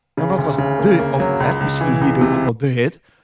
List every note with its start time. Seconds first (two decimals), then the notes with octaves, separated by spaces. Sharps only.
0.17 C#3
0.38 D2
0.58 C#3
0.79 A#3
0.99 A#3
1.20 F#3
1.40 C#2
1.60 C#2
1.81 E3
2.01 C#2
2.21 C3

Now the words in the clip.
En wat was de, of werd misschien hierdoor ook wel de hit,